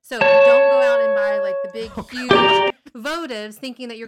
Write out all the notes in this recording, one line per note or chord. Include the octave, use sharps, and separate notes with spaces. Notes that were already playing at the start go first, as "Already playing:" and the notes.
C#5 A5
G4 D5 A#5